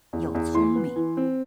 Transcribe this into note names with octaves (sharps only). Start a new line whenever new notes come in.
E2
E2
E3 C6
B3
E3
C4